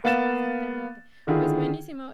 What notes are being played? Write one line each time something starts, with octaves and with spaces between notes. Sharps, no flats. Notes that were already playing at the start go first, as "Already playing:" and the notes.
A#3 B3 F5 A6 E7
D3 D#3 E4 F4 G#4